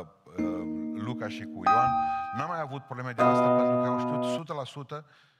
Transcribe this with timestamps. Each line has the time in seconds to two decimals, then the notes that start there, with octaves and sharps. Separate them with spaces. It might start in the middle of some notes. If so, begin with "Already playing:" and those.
0.39 A#3 D#4
1.66 G5 D#6
3.18 B2 D#5 F5